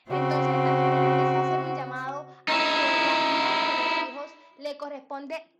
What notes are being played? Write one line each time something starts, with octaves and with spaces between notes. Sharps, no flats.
C#3 C4 F#4
D#4 E4